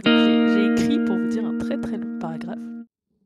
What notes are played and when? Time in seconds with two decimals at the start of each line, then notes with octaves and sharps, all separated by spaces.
0.06 A#3 D#4